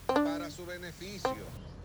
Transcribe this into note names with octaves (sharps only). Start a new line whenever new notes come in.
C4
D4
C4